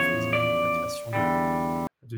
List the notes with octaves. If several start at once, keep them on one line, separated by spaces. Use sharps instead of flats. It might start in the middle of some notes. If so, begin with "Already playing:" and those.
Already playing: E2 C#3 F3 C#5
D5
E2 D3 G3